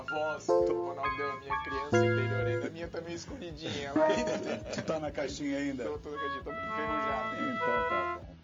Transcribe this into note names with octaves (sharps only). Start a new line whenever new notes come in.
F6
F4 A4 C5
C6 D#6 G#6 C#7
A5 C#6 D6 G#6
A2 F4 B4 F6 G#6 C7
D#4
C#5
E5
A3
B4
F4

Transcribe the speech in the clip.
voz que o Ronaldo deu à minha criança interior ainda. A minha tá meio escondidinha lá ainda. Tu tá na caixinha ainda? Tô, tô, tô, tô bem enferrujado ainda. Então tá bom.